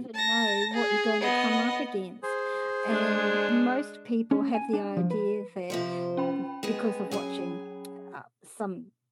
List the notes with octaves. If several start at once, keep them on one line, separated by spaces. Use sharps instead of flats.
A5 A#6
G#4
B3 D#5
G#4 C5
G#3 D4
C#4
G#5
D4
F3
B4
C3 F3 C5
C#4 G5 B5
G#3 B3 G#4
F#3 G#4 G#5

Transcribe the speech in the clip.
never know what you're going to come up against. And most people have the idea that because of watching uh, some